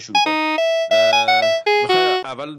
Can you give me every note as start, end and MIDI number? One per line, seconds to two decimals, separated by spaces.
0.15 0.24 80
0.26 0.57 63
0.58 0.85 76
0.91 1.10 76
1.13 1.22 80
1.28 1.38 78
1.42 1.57 76
1.67 1.83 68
1.89 2.18 66